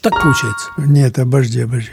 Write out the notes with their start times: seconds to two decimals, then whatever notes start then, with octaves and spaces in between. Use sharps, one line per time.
0.12 A#5
0.16 F6
0.20 C#6